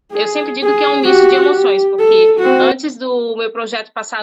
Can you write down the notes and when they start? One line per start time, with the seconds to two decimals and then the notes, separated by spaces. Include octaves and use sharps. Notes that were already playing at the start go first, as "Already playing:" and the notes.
0.12 G#4
0.63 G#4
1.05 F#4 G4
1.53 G4
1.99 A4
2.40 C4 F#4